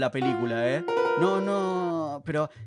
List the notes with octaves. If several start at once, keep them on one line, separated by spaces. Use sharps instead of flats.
F#4
F4
A#4
B4
A#4